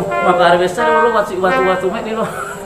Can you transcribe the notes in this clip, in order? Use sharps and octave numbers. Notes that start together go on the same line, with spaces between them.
F4
D#4
C4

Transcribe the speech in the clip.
maka besar lo watu watu watu mek lo